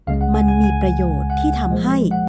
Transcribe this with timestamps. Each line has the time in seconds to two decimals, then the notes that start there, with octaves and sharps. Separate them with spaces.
0.07 C#2 C#3 G#3 F5
0.21 F#5
0.34 G#5
0.48 G#5
0.64 G#5
1.30 F#5
1.70 A#2 F3 G#3
2.11 F#5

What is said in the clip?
มันมีประโยชน์ที่ทำให้